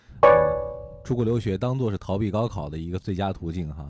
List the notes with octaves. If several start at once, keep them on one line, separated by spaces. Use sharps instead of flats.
B4 C#5 D5 G#5 C#6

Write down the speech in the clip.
呃，出国留学当做是逃避高考的一个最佳途径哈。